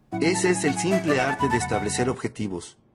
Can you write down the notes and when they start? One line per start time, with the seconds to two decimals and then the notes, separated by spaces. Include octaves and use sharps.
0.12 A2 F#3 C#4 E4 F#5
0.23 G#5
0.33 A5
0.45 A5
0.54 G#5
0.66 F#5
0.76 G#5
0.91 E5
1.07 D5
1.18 F#5
1.28 A5
1.39 E2 C#3 F#3 A3 B5
1.50 A5
1.60 F#5
1.72 F#5
1.98 F#5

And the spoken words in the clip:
Ese es el simple arte de establecer objetivos.